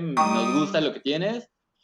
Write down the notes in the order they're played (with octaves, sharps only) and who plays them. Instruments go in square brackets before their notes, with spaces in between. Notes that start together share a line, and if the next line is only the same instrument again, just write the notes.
[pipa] D#3 G4 [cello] G3 [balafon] C#6 [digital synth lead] D#6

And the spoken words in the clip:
Nos gusta lo que tienes.